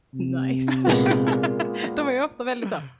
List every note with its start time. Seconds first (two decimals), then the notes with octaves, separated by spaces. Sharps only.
0.14 C3
0.86 A#2 G#3 B3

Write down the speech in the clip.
nice. de är ju ofta väldigt så,